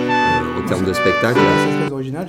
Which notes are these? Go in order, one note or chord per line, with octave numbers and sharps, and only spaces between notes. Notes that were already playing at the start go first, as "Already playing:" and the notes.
Already playing: B2 B3 D4
A5
D5
D3 G3 D4 B4